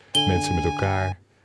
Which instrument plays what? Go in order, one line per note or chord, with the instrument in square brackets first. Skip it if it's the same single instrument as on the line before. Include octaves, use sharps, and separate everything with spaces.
[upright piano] D3 [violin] G#5 [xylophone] G7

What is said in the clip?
mensen met elkaar